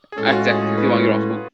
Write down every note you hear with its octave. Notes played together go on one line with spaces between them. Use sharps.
G#4
A2 G#3 C#4 A4
F4
F#4
G#4
G#4
B4